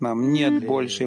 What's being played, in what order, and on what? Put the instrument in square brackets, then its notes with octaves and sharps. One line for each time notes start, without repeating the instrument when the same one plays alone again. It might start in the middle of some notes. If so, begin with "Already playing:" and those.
[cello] D4